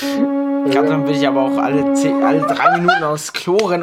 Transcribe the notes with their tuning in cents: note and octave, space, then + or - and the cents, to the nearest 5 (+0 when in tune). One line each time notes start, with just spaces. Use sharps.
C#4 +10
C#4 -5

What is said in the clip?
Ich glaube, dann würde ich aber auch alle, zehn, alle drei Minuten aufs Klo rennen,